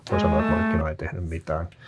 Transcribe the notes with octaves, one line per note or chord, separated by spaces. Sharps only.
G#3
A3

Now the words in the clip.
voi sanoa, että markkina ei tehnyt mitään.